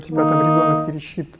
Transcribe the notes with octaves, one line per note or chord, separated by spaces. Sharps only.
D#3 A#3 D#4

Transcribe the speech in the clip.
тебя там ребенок верещит